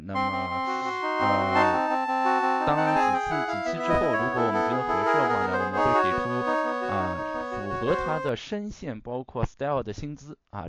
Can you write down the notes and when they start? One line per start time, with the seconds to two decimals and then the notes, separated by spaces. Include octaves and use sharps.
0.14 C4 C6
0.32 C4
0.50 C4
0.67 F#4
0.85 F#4
1.02 D#4
1.20 C4
1.37 F#4
1.55 D#4 A5
1.73 C4
1.90 C4
2.08 C4
2.25 F#4
2.42 C4
2.60 D#4
2.77 C4 F#5
2.86 G5
2.95 G#4 G#5
3.13 G#4 G5
3.30 E4 F#5
3.48 E4 F5
3.66 B3 E5
3.79 E4 E5
3.89 D#5
4.01 E4
4.13 C#5
4.18 B3
4.36 E4 A4
4.53 B3 A4
4.71 G#4
4.88 E4 A4
5.06 G#4 A#4
5.23 B3
5.29 A#4
5.41 B3
5.53 C5
5.59 G#4
5.76 D#4 C#5
5.94 F#4
6.11 B3
6.29 B3
6.47 D#4
6.64 B3
6.81 F#4
6.99 D#4
7.17 D#4
7.34 B3
7.51 F#4
7.69 F#4
7.87 F#4 C5
8.05 B3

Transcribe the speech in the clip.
那么，呃，当几次几期之后，如果我们觉得合适的话呢，我们会给出 啊符合她的声线包括 style 的薪资啊。